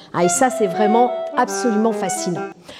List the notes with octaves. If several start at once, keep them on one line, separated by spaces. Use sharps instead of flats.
F5
C4
E5
F#4
E5
D4
G3
G#3
F#5
E4
G3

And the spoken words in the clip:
Ah, et ça, c'est vraiment absolument fascinant.